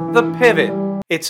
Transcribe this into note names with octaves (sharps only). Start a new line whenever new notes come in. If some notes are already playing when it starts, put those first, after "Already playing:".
Already playing: E3
E4
E4
G3
G3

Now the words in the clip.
the pivot, it's